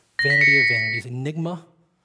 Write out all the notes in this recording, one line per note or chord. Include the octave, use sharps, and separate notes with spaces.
A#6
B6
C#7